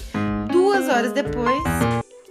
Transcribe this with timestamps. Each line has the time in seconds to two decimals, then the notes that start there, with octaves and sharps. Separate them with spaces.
0.14 G#2
0.49 C#4
0.74 C4
0.92 G#3
1.25 D3
1.46 C6
1.65 E2
1.81 A#2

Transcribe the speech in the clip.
Duas horas depois,